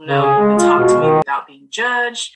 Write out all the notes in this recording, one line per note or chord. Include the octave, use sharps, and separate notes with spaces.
C#3
G#4
G#3
F4
B2
D#3